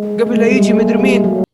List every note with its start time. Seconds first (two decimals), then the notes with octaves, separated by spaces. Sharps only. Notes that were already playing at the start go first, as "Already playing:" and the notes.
Already playing: G#3
0.27 A3
0.36 G#3
0.48 G3
0.58 G#3
0.69 A3
0.79 A#3
0.89 G#3
0.99 G3
1.24 F#3